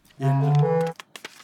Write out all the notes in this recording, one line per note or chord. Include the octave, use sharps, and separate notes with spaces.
C#3
D3
E3